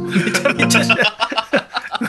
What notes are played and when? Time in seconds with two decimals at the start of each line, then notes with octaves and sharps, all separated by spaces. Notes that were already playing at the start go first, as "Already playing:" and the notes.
Already playing: C#3 F#3 A#3 F4
0.58 A#2 F3 A#3